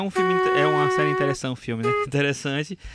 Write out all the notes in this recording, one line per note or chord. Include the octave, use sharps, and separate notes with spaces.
F#4
G#4